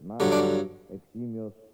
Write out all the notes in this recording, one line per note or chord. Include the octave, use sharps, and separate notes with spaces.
G2 D3 F#3
D4